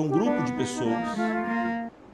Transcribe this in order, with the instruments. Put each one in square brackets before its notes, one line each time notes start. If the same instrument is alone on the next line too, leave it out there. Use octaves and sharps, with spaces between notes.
[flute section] G4
[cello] B3 [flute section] D4
[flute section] D#4
D#4
[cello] A#3 [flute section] D4
[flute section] D#4
[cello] A3 [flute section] F4
[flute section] E4
F4
[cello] A#3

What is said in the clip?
um grupo de pessoas